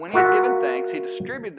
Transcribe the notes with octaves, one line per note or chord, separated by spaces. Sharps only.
A#3 F4 F#4 E5 F#5